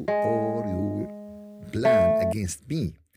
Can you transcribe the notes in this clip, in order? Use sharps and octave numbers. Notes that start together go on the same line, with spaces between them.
G#3
A3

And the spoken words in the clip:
all your plan against me,